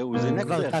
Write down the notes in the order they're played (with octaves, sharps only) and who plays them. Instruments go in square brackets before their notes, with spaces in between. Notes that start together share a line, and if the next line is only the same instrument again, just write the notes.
[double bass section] B2 [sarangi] A#3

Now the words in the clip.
הוא זינק כבר באחד,